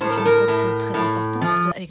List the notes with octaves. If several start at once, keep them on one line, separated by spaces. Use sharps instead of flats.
A2 C5
A#4
A4
A#4
A2
A2
F3